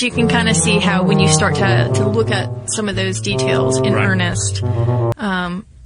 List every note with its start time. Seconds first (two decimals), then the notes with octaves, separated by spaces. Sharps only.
0.11 F2 D3
0.47 D#3
0.58 E3
0.70 F3
0.81 F#3
0.89 F3
0.98 F#3
1.07 D#3
1.16 F#2
1.51 D3
1.58 B2
1.68 A#2
1.76 B2
1.84 G#2 C3
2.20 B2
2.89 A2
3.23 C3
3.58 A2
3.93 A2
4.27 G2
4.62 G2 B2
4.74 A#2
4.86 B2
4.97 A#2